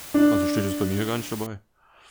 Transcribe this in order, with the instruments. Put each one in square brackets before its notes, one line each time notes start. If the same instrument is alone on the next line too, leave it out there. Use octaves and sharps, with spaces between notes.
[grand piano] D4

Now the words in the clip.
Krass, so steht es bei mir hier gar nicht dabei.